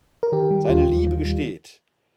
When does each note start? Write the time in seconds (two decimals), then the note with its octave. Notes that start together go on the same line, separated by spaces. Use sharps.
0.23 A#4
0.32 D#3 G4
0.51 G3
0.65 G4
0.69 D#2 F4
0.88 D#2
1.07 D#3
1.25 G3